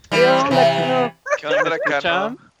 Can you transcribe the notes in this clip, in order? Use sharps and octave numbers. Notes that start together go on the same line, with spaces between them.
E3 G3
C3 E3